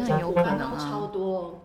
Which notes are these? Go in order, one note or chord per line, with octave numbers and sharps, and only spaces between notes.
D#3
F3
G3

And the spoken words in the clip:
而且虎斑猫超多哦。